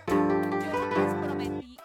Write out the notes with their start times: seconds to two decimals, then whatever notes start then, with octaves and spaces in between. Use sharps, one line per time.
0.07 G2 F3 A4
0.30 G4
0.52 G4
0.73 B4
0.82 A4
0.91 G2 D3 F3 B4